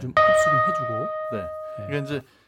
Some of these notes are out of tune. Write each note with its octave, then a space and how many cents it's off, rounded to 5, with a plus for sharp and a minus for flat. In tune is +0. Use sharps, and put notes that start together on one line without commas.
D#5 +0